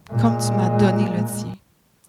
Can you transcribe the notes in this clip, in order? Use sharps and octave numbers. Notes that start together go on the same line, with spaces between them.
A#2 G#3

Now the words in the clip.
comme tu m'as donné le tien.